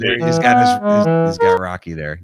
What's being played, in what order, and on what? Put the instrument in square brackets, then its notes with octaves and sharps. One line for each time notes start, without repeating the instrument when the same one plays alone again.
[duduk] E3
B3
G#3
E3
A#4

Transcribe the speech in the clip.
he's got his, his he's got Rocky there.